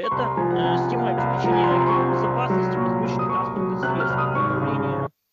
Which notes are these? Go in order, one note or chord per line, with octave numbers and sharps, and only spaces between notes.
C#6
C2 C6
A#5
F3 G#5
F#5
C3 G#5
F#5
A#3
F5
C2 F5
F#5
F3 A#5
G#5
C6
C3 A#5
C#6
C4
C6
C2 C6
F#3
A#2 C#6
C2
D#6
C2 C#6
F#3
C3 F#6
F6
C2
D#6
G#1 C#6
C#3